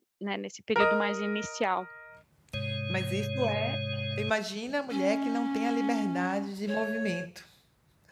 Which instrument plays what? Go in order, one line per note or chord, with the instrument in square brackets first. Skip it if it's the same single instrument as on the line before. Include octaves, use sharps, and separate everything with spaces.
[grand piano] A#4 D#5
[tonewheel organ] G#2 C3 G#3 C#5
[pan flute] C#4
C#5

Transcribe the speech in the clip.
né, nesse período mais inicial. Mas isso é, imagina a mulher que não tem a liberdade de movimento